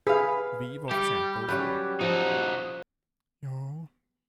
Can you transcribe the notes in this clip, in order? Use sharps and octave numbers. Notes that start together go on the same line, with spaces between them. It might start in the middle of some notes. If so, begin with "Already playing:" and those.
G#4 B4 F5
G3 G4
F#3 G3 C#4 B4
F3 D#4 F#4